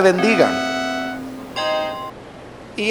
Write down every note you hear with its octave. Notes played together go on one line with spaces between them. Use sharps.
C4 E5 F#5
D#4 C5 D#5 G5 C6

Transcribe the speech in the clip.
bendiga. Y